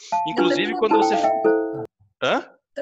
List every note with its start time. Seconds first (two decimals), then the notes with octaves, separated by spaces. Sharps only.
0.12 F5 A5
0.38 D4 F4 B4
0.91 E4 A4 C5 A5
1.02 G5
1.14 F5
1.23 E5 G5
1.45 E4 A4 C5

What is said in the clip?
Inclusive quando você. Hã?